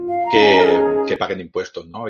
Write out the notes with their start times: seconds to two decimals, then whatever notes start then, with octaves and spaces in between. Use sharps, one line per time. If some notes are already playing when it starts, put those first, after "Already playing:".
Already playing: F4
0.09 F5
0.26 A#5
0.35 D#4
0.42 C#4 G#5
0.54 A#5
0.59 A#4
0.64 G#4